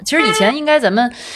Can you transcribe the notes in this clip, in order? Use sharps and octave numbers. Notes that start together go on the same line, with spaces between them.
A4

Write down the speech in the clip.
其实以前应该咱们